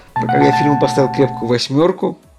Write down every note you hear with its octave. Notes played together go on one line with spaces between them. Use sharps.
B2 A3 A5
F#5
A5
A5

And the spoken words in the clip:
Пока я фильму поставил крепкую восьмерку,